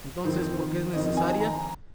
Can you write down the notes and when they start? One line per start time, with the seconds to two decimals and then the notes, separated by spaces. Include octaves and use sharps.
0.24 F2 D#3 C4
0.93 F2 D#3 C4 D#5
1.17 G#5
1.40 A#5